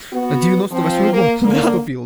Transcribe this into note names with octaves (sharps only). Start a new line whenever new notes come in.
B3 F#4
F3 C4
A#3
D3 A#3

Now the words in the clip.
98-й год наступил,